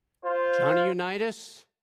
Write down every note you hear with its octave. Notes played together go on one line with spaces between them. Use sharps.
F4 C5